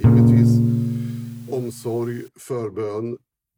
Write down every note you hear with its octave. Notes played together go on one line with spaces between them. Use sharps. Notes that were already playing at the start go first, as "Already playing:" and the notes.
A#2 C#3